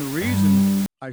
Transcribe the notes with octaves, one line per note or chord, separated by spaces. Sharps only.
G2